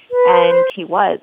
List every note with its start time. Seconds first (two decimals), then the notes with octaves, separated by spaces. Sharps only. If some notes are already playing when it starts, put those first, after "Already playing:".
0.11 B4
0.30 C5
0.49 C5